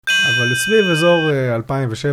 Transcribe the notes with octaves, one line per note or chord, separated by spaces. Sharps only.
G6 D#7 F#7